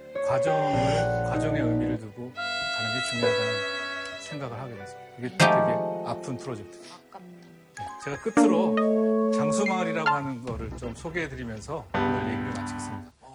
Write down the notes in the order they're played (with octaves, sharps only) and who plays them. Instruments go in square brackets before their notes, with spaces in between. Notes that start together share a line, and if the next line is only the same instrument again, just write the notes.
[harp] C#5
G4
A#1
F#5
D#4
[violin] E5 [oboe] F5
[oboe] C#4 [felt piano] B4
[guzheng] F3 G#3 A3 D#4 G4
[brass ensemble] A3 C#5 [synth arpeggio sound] A#3 D4
[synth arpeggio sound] D#5
C7
A5 C6 F6
[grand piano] C#2 G2 G3 B3